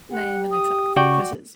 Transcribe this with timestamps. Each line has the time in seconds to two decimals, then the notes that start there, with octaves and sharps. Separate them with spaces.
0.11 G4 F#5
0.51 D#6
0.96 C#3 F#4 D5 G5 C#6